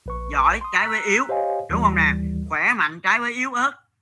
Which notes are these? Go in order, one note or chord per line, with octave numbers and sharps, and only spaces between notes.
A#1 B4 C#6
C6 D#6
A#5 E6 F#6 B6
G4 C5 C#5 D#5 F5 G#5
D#2 E3 G3